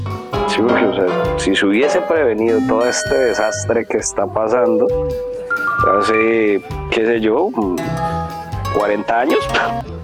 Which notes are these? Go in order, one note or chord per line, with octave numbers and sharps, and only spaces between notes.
F#4
G3 G#3 E4 G#4 G#5
C4 A#4 D#5
F3 F4 G4 B4 F5
G#4 D5 G#5
C4
D#5 F#6
B4
F6
D6
D7
E3
G#4
C#5
A#4
C#5
A#3